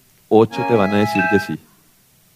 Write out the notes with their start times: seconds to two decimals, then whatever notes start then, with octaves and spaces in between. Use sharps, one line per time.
0.51 C#3 A#3 G#5
0.74 E5 G#5
1.15 G6 E7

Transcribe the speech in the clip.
ocho te van a decir que sí